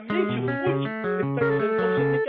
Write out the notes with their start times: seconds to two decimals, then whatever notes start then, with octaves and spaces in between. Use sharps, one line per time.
0.10 G#3
0.17 G4
0.29 B2
0.42 G4
0.48 C#4
0.67 C#3 G4
0.85 A3
1.04 F#3 G#4
1.23 C#3
1.41 C#3 A#4
1.50 A4
1.59 A3 G#4
1.68 A4
1.78 F#3
1.97 C#3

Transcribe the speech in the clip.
mente fútil, ele está dizendo, então você tem que